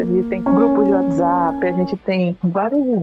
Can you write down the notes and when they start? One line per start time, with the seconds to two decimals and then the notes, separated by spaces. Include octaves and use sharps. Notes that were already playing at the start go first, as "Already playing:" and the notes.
Already playing: A#3
0.46 C#4